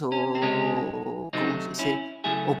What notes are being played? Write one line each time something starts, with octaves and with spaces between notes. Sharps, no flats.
C#4
C4
C#3 G#3 C#4
C3 F#3 A3 C4 D#4
C#4 E4
C#3 F#3 A3 E4 G#4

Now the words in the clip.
o, ¿cómo se dice? O